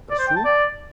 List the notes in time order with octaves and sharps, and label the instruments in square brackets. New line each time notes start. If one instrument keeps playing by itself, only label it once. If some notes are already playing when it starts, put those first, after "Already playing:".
[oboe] D5
C5
G5
A5
D5